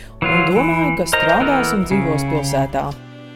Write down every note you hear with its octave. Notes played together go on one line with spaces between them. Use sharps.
E3 F#3 F4
E3
A#4 C5 D#5 A#5
E3 B3 A4 A#4
C#3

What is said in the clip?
un domāja, ka strādās un dzīvos pilsētā.